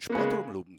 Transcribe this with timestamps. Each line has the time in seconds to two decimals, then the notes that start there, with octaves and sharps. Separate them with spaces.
0.09 A#3
0.12 B3
0.15 C#3
0.18 G#3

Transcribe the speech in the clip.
Sport rumloben